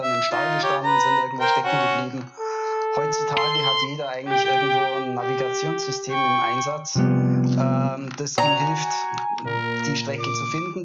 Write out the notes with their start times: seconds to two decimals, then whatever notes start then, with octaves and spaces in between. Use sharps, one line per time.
0.02 E5
0.31 D#4 F4
0.63 G4 C#5
0.84 B4 A#5
1.40 A#4 C5 G5
1.65 C#4 F#4
2.40 A4
3.37 C6
4.27 G4 G5
5.21 G4
6.10 G5 C#6
6.95 C3 F3 G3 B3
8.38 F#4 G#5 A#5
9.46 A#2 A#4
10.20 D6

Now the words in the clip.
dann im Stau gestanden, sind irgendwo stecken geblieben. Heutzutage hat jeder eigentlich irgendwo ein Navigationssystem im Einsatz, ähm, das ihm hilft, die Strecke zu finden,